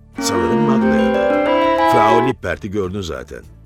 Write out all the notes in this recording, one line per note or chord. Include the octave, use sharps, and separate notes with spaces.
A#3 C#4
F4
A3
A3
C4 G4
B4
D5
D4
E4 C5
E5
E4 G#5
G#4
F#4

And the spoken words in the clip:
Sanırım Magda'ya da. Frau Lippert'i gördün zaten.